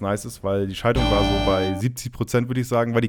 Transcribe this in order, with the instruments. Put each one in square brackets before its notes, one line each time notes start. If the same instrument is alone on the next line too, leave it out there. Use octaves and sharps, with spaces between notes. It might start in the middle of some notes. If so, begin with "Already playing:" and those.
[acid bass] A1 [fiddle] D4 G5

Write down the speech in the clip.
nice ist, weil die Schaltung war so bei 70 Prozent, würde ich sagen, weil die